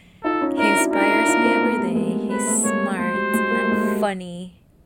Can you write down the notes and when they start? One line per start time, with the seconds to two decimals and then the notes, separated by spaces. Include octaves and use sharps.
0.24 D#4 F4 A4
0.41 C#4 D#4
0.58 D4 E4 A#4
0.76 E4 F#4
0.93 D4 E4 A#4
1.09 D4 E4
1.27 D#4 F4
1.44 A#3 C4
1.61 A3 B3
1.78 G3 A3
1.91 A3
1.95 G#3 A#3
2.30 A#3 C4 B4
2.47 A3 B3
2.64 G#3 A#3 C#5
2.98 F#3 G#3 C5
3.16 G3
3.33 F#3 G#3
3.51 A#3
3.62 A3
3.72 G#3
3.83 G3 A3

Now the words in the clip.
He inspires me every day. He's smart and funny